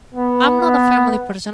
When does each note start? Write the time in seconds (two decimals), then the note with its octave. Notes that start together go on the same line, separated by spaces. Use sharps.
0.15 B3
0.61 B3